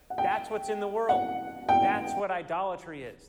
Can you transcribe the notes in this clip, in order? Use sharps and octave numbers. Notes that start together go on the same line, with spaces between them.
F#5
G5
F#5
G5